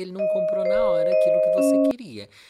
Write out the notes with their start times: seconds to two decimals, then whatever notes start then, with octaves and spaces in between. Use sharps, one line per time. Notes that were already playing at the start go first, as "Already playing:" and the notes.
0.19 D#5
0.65 C5
1.12 D#5
1.58 C#4